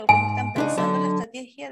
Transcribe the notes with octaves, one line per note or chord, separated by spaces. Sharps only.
G#2 G#5
C#2 D4 D#4
D3 F#3 A5